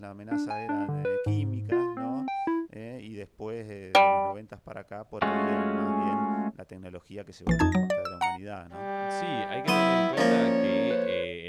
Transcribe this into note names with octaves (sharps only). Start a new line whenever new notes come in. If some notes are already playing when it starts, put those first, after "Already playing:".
D4
G#5
D4
D3
B4
G#2
F4
C4
G5
E4
G3
G#3 A3 C#4 F4 F#4
A#1 E3 A6
F2 D#4 A5 G#6
F#3 A#6
D5
E6
F#5 A#5 C#7
G3
F#3 B3 E4 C6 D#6
F3 A#3 C#4 A#4 C#5 D5
B4 C5